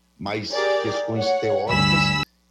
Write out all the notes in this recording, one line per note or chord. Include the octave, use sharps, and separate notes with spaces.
G4 G#4 A#4 D5
C#5 F#5
D2 G2 G#5 B5 E6 B6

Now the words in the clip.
mais questões teóricas,